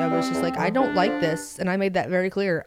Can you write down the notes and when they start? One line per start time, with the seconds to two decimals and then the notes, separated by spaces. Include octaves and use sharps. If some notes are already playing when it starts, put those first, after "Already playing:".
Already playing: C4
0.11 E3 G3
0.33 E2
0.55 D3 F3
0.78 E2 D4
1.00 D3 F3
1.22 G2